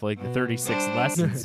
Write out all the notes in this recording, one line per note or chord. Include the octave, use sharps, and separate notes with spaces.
B2
G3 D4 C5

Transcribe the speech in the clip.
like the 36 lessons